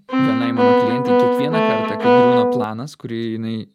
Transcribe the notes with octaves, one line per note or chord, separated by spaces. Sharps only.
C4
B3
B3
A3
B3